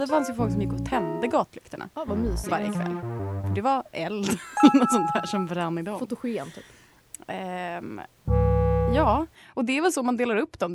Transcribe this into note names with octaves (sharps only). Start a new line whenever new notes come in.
C5 F5
A#1 C#4
F4 G#4 E5 A#5
F2
A1
G#3
F3
A#2
G2
G2
G#5 E6
C#2 G#2 E3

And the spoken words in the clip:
det fanns ju folk som gick och tände gatlyktorna Ja, vad mysigt. varje kväll. För det var eld något sånt där som brann i dem. Fotogen typ. Ehm, ja, och det är väl så man delar upp dem.